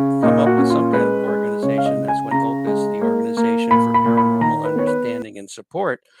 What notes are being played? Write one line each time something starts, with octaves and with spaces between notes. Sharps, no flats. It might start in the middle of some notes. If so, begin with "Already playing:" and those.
Already playing: C#3
A#2 D#4
F#4
C#4
F4
G#3 B4
G#3
C#3 C#5
F5
D#5
C#3
G#5
C#3 A#5
G#3
A#3
A#3
A#2 B5
B5
A#2
B5
D#3 A#5
B4
B3 C#5
B4